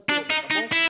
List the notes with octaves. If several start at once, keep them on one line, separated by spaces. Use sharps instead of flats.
D4
D#4
D#4
E4